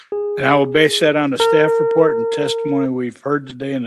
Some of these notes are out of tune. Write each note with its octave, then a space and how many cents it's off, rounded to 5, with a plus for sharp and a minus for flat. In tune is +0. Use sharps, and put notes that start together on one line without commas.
G#4 -15
A#4 -30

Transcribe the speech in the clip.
And I will base that on the staff report and testimony we've heard today and